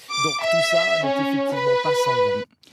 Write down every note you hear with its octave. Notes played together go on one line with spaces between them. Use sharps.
D6
E5
C#4
B4